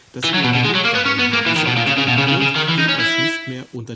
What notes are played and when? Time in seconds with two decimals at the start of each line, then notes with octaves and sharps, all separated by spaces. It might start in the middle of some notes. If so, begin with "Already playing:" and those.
0.24 E3
0.34 F#3
0.44 B2
0.55 B2
0.65 G#3
0.75 F#3
0.85 A#3
0.95 B3
1.06 C#4
1.19 B3
1.33 A#3
1.46 E3
1.56 D#3
1.67 B2
1.77 A#2
1.87 C#3
1.98 C#3
2.08 B2
2.18 C#3
2.28 C#3
2.42 C#3
2.56 D#3
2.69 E3
2.80 D#4
2.89 C#4
3.00 E4